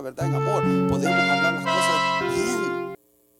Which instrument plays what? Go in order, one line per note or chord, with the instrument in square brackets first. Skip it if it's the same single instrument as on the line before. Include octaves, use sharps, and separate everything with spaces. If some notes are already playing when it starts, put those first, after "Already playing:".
[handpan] C#3 [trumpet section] A4
[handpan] F#3 C#4
[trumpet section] A#4 F5
C5 E5 B5
[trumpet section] F4 [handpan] G4